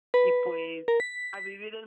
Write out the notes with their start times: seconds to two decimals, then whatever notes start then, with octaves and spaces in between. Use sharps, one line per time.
0.14 B4
0.88 A#4
1.00 B6